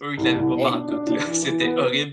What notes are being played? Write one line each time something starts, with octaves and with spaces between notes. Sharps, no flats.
C2
C2
B2
D4
D4
D4
E3
E3
B3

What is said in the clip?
eux, ils ne l'avaient pas Hey. partout. là. C'était horrible